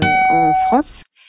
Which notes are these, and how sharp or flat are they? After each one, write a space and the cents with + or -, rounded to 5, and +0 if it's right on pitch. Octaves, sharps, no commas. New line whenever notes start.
F#5 +30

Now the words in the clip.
en France.